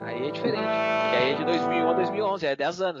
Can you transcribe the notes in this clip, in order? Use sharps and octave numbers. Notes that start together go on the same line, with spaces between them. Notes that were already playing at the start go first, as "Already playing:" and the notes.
Already playing: A2 E3 G3
A3
B3